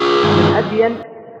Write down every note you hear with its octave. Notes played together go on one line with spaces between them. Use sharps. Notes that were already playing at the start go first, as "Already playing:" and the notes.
Already playing: F4 G#4
G2 D#3 G#3